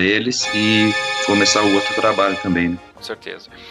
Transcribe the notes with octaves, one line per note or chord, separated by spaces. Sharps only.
G#4 C5 G#5 D#6 A6 C#7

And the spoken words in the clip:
eles e começar o outro trabalho também, né? Com certeza.